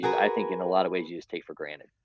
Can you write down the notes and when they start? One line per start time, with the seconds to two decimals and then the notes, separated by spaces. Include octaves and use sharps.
0.03 F#4 G#4 A#4 B4